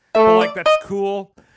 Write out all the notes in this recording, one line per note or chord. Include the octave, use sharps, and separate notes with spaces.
A3 E5
D5
D#5